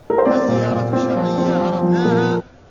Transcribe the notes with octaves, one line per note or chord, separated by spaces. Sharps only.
A#4
C5
C4 D5
A#2
A#2
C4
F3
C4
F3
F3
A#2 A#4